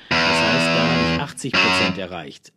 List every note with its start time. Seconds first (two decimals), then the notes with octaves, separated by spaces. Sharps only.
0.12 E2
1.54 F#2 F#3